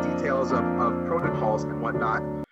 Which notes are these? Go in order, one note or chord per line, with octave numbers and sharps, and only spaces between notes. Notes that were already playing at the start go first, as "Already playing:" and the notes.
Already playing: F2 F3 A#3 D4 D#5
F2 F3 A#3 D4
D2 D3 F#3 D4
D2 D3 F#3 D4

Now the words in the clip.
details of, of protocols and whatnot.